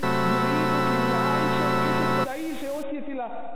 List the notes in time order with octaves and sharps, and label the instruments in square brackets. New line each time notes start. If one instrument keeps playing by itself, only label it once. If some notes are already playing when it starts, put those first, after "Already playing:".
[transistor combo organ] C3 F#3 A3 B5 E6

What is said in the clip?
yuribuki min Aiše jesi li kod Aiše osjetila